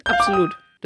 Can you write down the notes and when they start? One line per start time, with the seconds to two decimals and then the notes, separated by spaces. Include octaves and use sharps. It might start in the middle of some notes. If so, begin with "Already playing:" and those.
0.06 G6
0.13 F5
0.20 D6
0.27 G5
0.33 D#6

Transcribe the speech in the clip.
Absolut.